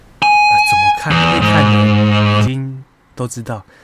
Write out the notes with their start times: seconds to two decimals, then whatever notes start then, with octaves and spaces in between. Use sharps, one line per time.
0.23 G#5
1.11 E2
1.41 G#2